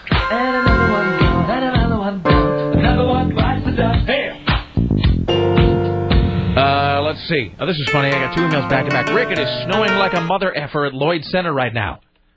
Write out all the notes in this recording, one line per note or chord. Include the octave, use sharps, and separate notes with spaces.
C5 C6 F6
E3 F#4
C6
D3 C5 D5
G1 F3 F4 A#4 F7
A4
F3
C4
F3
D3
F#4
A3
B2
A3
A#4
G#4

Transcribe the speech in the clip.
and another one gone, and another one gone. Another one bites the dust. Hey! Uh, let's see. Oh, this is funny. I got two emails back to back. Rick, it is snowing like a mother effer at Lloyd Center right now.